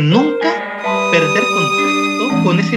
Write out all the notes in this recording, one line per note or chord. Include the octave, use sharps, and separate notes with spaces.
A#4 C5
G3 G#3 G#5
G3 B4 E5 A5 C6 D#6
D4
E3 G#3 C4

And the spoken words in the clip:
nunca perder contacto con ese